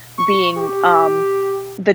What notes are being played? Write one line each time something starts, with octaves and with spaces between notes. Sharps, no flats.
C#6
G4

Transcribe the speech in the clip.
being um, the